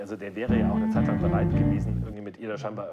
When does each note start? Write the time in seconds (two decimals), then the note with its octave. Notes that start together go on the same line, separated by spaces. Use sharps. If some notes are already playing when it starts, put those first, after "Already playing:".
0.48 D2 A2 F#3 A3
0.73 A3
0.95 C2 F2 D3 A3
1.17 D1 G1 E3 F3
1.51 G#1 C#2 A#3 D4
1.76 A#1